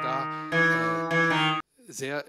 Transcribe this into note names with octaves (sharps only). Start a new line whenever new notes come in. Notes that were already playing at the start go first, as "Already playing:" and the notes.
Already playing: D#3
E3
E3
D#3